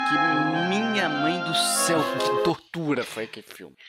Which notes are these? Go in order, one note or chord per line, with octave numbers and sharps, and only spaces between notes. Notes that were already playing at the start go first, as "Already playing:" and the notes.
Already playing: C4 G#5
F3
F3
G#3 G5
C4
F3
F3 F5
G#3
C4
E3 C#5
F4
C5
G#3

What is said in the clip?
Que minha mãe do céu, que tortura foi aquele filme.